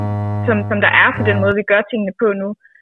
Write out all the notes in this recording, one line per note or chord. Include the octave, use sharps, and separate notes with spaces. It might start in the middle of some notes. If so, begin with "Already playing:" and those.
Already playing: G#2
G#2